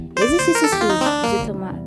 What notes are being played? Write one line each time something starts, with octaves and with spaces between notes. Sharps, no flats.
C5
D5
C5
A#4
A4
G4
F4
D#4
C4
D4
A#3